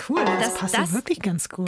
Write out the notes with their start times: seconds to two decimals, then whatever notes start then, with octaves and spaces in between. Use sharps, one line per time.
0.17 G#3
0.26 F#3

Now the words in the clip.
Cool, das, Das- passt das- ja wirklich ganz gut.